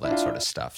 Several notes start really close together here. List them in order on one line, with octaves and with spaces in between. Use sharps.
E4 D4 F4